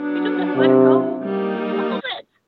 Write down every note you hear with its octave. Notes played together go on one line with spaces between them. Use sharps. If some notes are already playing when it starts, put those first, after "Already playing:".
Already playing: F#3 B3 D4
C3
G3 A#3 D#4